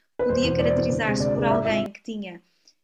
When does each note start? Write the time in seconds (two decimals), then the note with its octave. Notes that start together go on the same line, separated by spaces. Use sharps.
0.19 B4
0.29 E1 C5
0.44 E2 B2 B3
0.59 E1 D5
0.75 E2 B2 B3
0.90 D2
1.05 C3 G#3
1.20 D2 D5
1.35 C3 G#3 D5
1.50 G#1 E5
1.65 G#3 C4 F4 E5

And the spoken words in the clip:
podia caracterizar-se por alguém que tinha